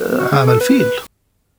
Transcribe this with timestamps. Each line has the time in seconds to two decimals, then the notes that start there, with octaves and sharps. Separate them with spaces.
0.19 F#4
0.32 G#4
0.47 A4
0.60 B4
0.79 B4